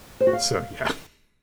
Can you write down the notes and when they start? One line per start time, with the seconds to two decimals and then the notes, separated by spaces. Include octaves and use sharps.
0.20 C5
0.27 F#4
0.33 F5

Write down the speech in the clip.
So yeah,